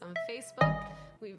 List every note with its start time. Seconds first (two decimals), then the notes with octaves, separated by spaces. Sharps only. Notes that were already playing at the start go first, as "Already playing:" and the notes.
0.16 E5
0.61 G#1 G3 D#5 G#5 D#6